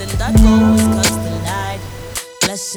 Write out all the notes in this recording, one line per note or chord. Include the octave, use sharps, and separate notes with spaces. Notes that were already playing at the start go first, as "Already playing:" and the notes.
Already playing: G2
A3
G2